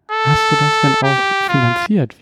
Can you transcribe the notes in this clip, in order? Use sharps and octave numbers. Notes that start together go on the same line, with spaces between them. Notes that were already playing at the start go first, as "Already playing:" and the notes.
A4
G4
F4